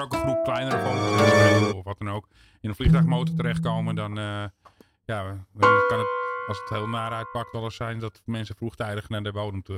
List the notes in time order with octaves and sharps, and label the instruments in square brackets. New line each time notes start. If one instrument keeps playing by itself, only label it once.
[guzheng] E4
[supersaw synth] G#2 C#6 D6 [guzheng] F#3 A#3 G4
[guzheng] A2 [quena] D5
[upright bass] D#3 E3
[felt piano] B4 C6 C#6 F6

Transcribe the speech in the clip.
ook een groep kleinere vogels, hè, spreeuwen of wat dan ook, in een vliegtuigmotor terechtkomen, dan, eh, ja, dan kan het, als het heel naar uitpakt, wel eens zijn dat mensen vroegtijdig naar de bodem toe,